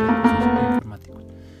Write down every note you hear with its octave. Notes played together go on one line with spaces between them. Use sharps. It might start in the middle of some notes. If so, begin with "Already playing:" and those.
Already playing: A3
A#3
A#3
B3
B3